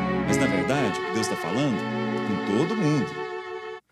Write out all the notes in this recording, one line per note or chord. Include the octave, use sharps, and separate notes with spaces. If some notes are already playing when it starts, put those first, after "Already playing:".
Already playing: D2 C#3 F#3 C#4 F#4
E4 G#4
F#4 A4
B2 A3 C#4 F#4 A4